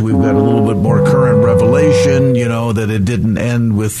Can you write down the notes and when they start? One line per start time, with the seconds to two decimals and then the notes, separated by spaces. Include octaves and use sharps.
0.11 C#3 C4
0.87 F#2 D3 G3 B4
1.44 G2 F3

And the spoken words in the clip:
We've got a little bit more current revelation, you know, that it didn't end with